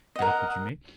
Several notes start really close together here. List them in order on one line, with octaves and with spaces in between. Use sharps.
D#5 F#5 A#4